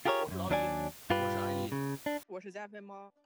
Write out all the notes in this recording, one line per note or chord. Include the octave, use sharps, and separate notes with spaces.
F4 G4 G#4 A#4 C5 C#5
C2 F#2
D#2 F#3 D4 A#4 D5 G#5
G2 F4 G4 B4
C#3
D4